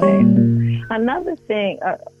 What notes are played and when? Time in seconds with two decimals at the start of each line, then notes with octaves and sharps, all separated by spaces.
0.02 G3 C#5
0.20 A#2
0.36 A#2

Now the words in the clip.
Right. Another thing, uh,